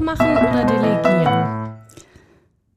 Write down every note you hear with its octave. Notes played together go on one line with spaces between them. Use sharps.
B2 E5
D#5
B2 E5
D#5
B2 C5
E3 D#5
B3 E5
A2 F#5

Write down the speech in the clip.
machen oder delegieren?